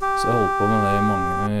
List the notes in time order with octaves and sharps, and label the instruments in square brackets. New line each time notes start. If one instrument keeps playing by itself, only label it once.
[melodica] G4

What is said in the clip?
Så jeg holdt på med det i mange,